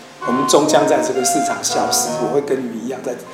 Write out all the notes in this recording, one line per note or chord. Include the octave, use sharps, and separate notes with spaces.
D#3 F#4 C6
A#2 D#4
F5
A3 B3 F#4 F5
D#3 F#3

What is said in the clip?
我们终将在这个市场消失。我会跟你一样，在